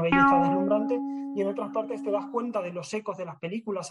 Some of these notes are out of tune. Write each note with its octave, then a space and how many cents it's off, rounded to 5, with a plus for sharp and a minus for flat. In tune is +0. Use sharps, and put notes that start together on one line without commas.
C#4 +0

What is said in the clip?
belleza deslumbrante, y en otras partes te das cuenta de los ecos de las películas